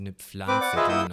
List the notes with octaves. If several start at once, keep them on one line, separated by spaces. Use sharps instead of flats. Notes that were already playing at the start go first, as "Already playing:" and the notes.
C4 B4 D6
D5 F#5 D6
F4 G#4 B4 D#5 E5
A#3 E4 D#6 E6 G6